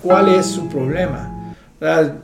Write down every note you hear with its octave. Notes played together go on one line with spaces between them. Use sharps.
A2 F3 G3 E4 G#4 G#5 E6
G#1